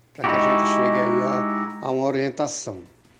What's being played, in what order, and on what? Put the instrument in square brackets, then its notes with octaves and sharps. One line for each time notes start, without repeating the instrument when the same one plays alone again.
[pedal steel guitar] G#3 D#4 E4 F#4 G4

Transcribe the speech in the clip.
para que a gente chegue aí a, a uma orientação.